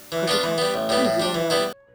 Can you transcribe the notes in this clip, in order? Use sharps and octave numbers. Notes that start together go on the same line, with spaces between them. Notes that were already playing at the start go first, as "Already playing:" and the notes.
E3
B3 D4 F4
E3
G3 B3
A1
A2 G3 B3
A2
G3 D4
E3
G3 B3 E4